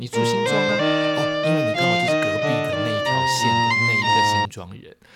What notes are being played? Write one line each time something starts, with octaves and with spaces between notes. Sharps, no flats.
A#2 A#4
D3 C5
D#3 D5
D#3 D#5
F3 F5
D#3 D#5
D3 D#5
D#3 D5
C3 A#5
A#2 A#5
C6
G#2 A#5